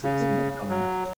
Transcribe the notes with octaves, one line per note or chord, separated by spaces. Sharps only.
C#3
F#3